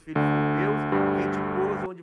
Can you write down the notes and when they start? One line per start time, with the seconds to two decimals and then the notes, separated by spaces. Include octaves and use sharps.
0.15 D2 D3
0.92 G2 G3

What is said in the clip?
filhos foi Deus, quem te pôs onde